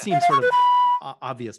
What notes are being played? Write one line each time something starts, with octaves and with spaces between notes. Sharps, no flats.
F5
F5
C#6
B4
B5